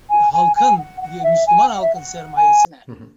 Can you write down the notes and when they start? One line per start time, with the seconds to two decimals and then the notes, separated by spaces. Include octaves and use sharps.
0.10 G#5
0.33 G#5
0.56 G#5
0.78 F#5
1.01 F#5
1.23 E5
1.47 G#5
1.68 F#5
1.81 E5
1.94 F#5
2.36 G#5